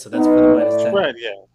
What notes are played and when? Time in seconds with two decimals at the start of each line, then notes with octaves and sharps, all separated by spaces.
0.14 B3 D#4
0.55 A2 D5